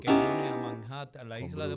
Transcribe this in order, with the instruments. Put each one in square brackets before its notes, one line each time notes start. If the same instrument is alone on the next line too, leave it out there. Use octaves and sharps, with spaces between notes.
[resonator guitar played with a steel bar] B3 C#4 D#4 E4 G4